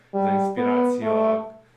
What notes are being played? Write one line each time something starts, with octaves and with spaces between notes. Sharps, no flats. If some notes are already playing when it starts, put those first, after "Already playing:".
G3
B3
A3